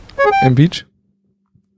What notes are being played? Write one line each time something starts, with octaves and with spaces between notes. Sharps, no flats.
C#5
G#4
G5